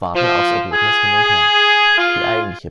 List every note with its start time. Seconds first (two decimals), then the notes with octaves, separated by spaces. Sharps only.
0.15 F3
0.73 G#4
1.98 F4